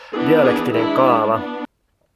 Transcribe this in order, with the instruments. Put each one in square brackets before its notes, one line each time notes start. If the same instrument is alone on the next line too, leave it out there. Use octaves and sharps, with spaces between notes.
[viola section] E3 B3 D4 G#4
G#4
G#3 D4 E4
B3 D4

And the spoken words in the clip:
dialektinen kaava.